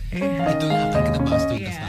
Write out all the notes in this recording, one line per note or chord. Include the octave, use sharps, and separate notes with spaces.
C#4 C#5
F5
D#3 D#5
G#3 F5
D#2 D#5
C#4
D#5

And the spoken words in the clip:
Iya. Itu yang akan kita bahas tuh Iya.